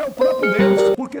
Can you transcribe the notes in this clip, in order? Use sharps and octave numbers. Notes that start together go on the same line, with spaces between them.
C5
G#4 F6 C#7
G3 G4 A#4
G4 A#4 D5